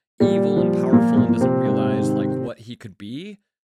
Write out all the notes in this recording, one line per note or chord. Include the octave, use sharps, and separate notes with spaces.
A#2 G3
F3
A#2 F3 A#3
G#3
A#2 A#3
A#2
C3 C4
G#2
D#3